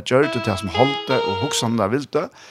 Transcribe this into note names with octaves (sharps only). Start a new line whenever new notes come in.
E4
G#4
A#4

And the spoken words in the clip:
det til som holdte og hoksan der vilde,